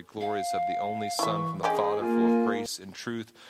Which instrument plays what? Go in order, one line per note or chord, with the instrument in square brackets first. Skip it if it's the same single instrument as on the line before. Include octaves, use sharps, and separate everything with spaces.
[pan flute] F5
[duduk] E3 [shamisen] E4 E5 [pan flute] C#6
[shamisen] D3 C#4 G4 [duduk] G#4 [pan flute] D#5
[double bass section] A#3 [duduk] F4 [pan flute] G#5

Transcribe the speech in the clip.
Glories of the only Son from the Father, full of grace and truth.